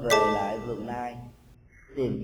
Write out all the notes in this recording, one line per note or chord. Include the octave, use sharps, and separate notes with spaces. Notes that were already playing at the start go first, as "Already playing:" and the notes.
G#4 A4 D#5 A5 D6 B6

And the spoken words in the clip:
về lại vườn nai, tìm